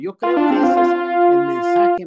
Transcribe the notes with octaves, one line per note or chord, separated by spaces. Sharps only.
F4
D4
C4
F4
F4